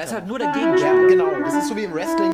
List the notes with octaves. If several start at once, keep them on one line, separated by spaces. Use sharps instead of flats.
D4
C#4
E4
F#4
E4
F#4
G4
F#4
D4
E4
D4
D4
E4